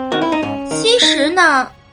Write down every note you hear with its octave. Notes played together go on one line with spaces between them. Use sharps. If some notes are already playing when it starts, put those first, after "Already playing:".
Already playing: C4
D#3 F#4
E4
D#4
G#2 C#4
D#3
D#4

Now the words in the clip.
：“其实呢，